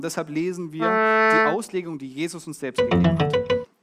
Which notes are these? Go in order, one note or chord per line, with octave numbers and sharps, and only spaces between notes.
A3
B4
F2
E3
D3
B4
B4